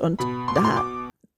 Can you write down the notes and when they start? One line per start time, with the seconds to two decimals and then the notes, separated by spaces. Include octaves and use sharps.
0.19 B2 B5
0.48 C6
0.56 D6
0.65 C6
0.77 D6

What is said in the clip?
Und da